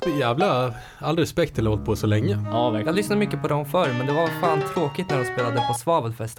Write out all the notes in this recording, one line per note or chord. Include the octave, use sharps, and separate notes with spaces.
C5
F#5
C#2
G#2
D#4
C#3
D4
A4
D#3
G4
F#3
A#5
F#4
C#4
G#5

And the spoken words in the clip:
Jävla, all respekt till att hållit på så länge. Ja, Jag verkligen. lyssnade mycket på dem förr, men det var fan tråkigt när de spelade på Svavelfest